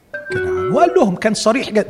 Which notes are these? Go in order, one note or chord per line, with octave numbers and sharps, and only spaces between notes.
D5 G6
F#4
F#6
F#4
E6
F#4
B4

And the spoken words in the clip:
كنعان. وقال لهم كان صريح جدا.